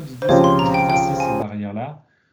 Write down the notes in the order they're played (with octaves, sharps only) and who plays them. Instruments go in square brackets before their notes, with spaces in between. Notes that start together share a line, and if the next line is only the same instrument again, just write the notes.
[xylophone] C5
[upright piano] C#2 C#3 F3 C4 G4 [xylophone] C#5
[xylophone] C6
A#5
G5
G5
G#5